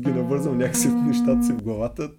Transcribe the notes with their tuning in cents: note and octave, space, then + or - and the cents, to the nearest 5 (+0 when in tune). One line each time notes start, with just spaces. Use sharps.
F3 -40
A#3 +45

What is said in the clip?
ги навързал някакси в нещата си в главата.